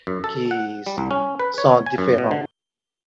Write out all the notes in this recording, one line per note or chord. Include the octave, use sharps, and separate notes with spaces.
F#2
A4
F#5
G3
C2
C#4
B4
C#5
G#5
F#2
B2
D3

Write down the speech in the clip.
qui sont différents.